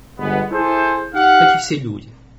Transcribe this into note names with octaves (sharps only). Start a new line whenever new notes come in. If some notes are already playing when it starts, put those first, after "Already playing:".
G1 G#3 B3
E4 G#4 A4 C5
D#4 G4 F5 F#5